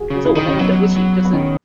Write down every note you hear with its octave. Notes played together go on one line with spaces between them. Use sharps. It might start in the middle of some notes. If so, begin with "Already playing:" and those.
Already playing: F#4 G#4
C#3 F#4
E4
D#3 D#4
C#4
F#3 B3
F#3
B3
D#3 C#4